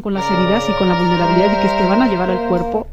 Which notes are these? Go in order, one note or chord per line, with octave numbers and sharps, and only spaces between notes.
C#3 A#4 D5
G3 C5 E5
A#3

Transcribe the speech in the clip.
con las heridas y con la vulnerabilidad y que te van a llevar al cuerpo